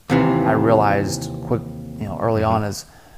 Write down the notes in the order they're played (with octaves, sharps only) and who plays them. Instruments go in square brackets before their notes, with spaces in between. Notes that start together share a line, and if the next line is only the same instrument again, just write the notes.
[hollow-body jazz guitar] D#2 C3 E3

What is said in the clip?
I realized quick, you know, early on mm-hmm. is